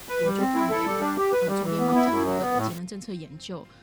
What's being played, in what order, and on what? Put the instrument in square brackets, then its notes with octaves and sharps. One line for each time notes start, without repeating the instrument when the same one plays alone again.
[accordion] B4
G3
C4
E4
A4
G3
D4
G4
B4
G3
E3
B3
E4
F#2
F#3
B3
A2